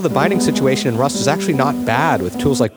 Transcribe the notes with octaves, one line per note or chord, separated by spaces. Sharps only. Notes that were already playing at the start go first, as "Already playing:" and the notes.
G3
G#3
B3
G#3
B3
G3
B3
C4
B3